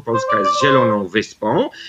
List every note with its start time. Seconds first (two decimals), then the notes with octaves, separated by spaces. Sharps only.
0.14 C5
0.29 D5
0.45 D5
0.61 C5